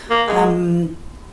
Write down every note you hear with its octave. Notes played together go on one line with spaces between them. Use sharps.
A#3
G#3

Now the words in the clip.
Ähm,